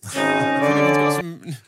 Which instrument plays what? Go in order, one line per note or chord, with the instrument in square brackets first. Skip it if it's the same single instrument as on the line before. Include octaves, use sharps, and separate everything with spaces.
[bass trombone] G#1 [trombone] C#4 [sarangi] D#4
[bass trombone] D3 [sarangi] D5